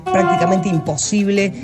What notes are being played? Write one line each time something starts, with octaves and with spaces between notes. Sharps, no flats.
F#4
F4
F#4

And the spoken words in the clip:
prácticamente imposible